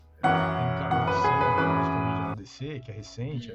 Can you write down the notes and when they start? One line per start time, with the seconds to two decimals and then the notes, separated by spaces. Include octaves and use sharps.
0.23 F#2 E3 C#4 F#5
0.90 F#2 E3 C#4 F#5
1.07 B4
1.24 G#4
1.41 B4
1.58 F#2 E3 C#4 B4